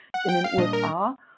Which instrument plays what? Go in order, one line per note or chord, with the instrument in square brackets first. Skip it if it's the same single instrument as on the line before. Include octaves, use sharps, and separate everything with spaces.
[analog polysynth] F#5
G5
F5
[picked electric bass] A#2 G3 A#3 D4 [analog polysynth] D#5
[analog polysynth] A#4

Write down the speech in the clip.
in den USA.